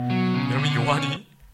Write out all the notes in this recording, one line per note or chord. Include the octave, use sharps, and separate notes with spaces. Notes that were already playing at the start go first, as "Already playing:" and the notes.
Already playing: B2
F#3
C#3
D3
C#4